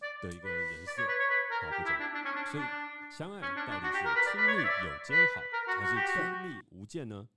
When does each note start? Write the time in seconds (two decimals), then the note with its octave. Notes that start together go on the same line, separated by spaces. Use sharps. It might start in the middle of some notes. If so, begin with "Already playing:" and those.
0.02 D5
0.45 B4
0.88 D5
0.98 C#5
1.09 B4
1.19 C#5
1.29 B4
1.51 A#4
1.72 G4
1.86 E4
2.00 D4
2.15 D4
2.25 C#4
2.36 D4
2.57 D4
3.42 C#4
3.56 D4
3.70 D4
3.84 F#4
3.94 G4
4.05 A#4
4.15 B4
4.27 D5
4.37 B4
4.47 C#5
4.58 D5
4.64 E5
4.69 D5
5.11 B4
5.53 A#4
5.68 F#4
5.83 F#4
5.96 G4
6.08 F#4